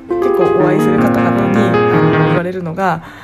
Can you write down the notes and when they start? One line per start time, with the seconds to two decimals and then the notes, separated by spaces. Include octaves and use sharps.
0.11 F4
0.22 G4 G#4
0.41 F4 G#4
0.60 D#3 D#4
0.79 A#3 G#4
0.98 A#2 C4
1.17 A#2
1.36 G3
1.55 A#2
1.74 G#4
1.93 D#3
2.13 D#3